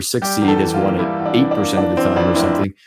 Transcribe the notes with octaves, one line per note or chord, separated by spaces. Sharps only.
G3 G4
E2
A4
E3
F4
A#3
G3 E4
E2
D4
E3
D4
A#3
E3 D4
E3 C4
F2 D4
F1 E4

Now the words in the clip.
six seed has won it 8% of the time or something